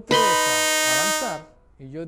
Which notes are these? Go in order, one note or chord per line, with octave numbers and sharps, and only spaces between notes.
D#4 B4 B5 C6